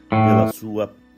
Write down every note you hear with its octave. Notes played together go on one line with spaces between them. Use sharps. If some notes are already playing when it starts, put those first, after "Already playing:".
A2